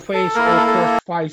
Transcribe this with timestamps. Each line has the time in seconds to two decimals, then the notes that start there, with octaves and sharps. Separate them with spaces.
0.14 A4
0.35 A#3 E4 A#4
0.46 A4
0.57 A4
0.67 A4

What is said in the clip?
face off first five,